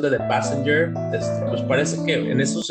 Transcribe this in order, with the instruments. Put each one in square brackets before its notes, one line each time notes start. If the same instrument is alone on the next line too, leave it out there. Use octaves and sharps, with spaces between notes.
[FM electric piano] A2 [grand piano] E5
[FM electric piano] B3 [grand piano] D5
[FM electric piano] E3
[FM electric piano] F#4 [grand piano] E5
[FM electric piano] A2 [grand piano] D5
[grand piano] C#5
[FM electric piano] B3 [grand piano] D5
[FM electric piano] E3
D4
A3